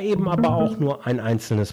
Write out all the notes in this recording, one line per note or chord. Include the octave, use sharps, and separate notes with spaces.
E3
E3
A#3
A#2
A3